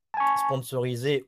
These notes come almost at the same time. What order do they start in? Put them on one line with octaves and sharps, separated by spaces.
A5 G#5 C#6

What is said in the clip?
sponsorisés